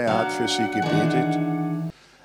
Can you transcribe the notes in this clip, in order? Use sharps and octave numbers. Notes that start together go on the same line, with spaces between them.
D3 F#3 F5 F#5
D#3 E3 D4 G#4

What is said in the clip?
Er hat für sie gebetet.